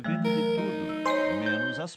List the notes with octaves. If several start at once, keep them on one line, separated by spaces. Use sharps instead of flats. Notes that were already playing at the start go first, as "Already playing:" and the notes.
E3 F#3 A3
A#4
D#4
E6
C5 C#5 D#5 G#5 C6
G6